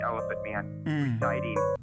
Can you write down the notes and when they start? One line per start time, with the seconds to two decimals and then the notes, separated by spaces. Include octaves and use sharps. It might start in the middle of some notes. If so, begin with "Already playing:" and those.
Already playing: G2 E3 C#5 D#5
0.19 C5 D5
0.53 G#2 D#3
1.21 F#2 D3 C5 D5
1.56 B4 C#5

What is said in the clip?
Elephant Man mm. reciting